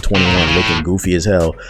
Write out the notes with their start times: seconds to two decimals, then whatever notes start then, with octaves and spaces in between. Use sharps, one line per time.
0.15 C3
0.26 A#2
0.37 D#3
0.47 C#3
0.58 A2